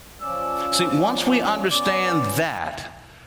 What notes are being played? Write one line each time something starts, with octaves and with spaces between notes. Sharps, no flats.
F3 C#4 D5 E6
B3 C#4 D5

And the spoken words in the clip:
See, once we understand that,